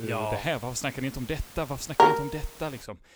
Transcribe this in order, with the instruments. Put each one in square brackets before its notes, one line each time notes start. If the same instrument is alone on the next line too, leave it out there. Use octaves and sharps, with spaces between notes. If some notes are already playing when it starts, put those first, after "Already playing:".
[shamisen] A#4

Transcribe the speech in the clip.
eh, Ja. det här, varför snackar ni inte om detta, varför snackar ni inte om detta liksom?